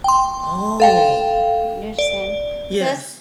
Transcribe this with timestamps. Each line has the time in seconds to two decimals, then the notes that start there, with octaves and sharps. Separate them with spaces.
0.04 G5 C6
0.80 A4 F5 G5
1.99 D5